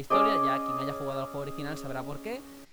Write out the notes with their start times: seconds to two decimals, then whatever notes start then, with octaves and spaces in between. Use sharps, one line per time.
0.10 C#4 G#4 D5 D#5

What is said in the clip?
historia, ya quien haya jugado al juego original sabrá por qué